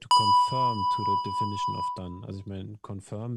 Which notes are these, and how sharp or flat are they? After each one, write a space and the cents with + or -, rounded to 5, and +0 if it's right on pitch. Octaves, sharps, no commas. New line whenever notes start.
B5 +0